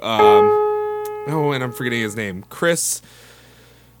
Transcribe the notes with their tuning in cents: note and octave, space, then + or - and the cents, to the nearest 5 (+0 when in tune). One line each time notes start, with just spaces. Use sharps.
G#4 +25